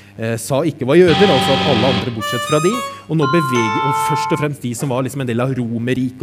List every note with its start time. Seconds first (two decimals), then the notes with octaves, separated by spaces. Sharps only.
1.08 F#2 G4
2.21 D5
2.47 D#6
2.72 C#5
3.22 C6 F6
3.55 A4 C#7